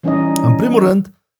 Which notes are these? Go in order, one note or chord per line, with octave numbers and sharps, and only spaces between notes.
E3 G3 C#4 D#4 C#5 D#5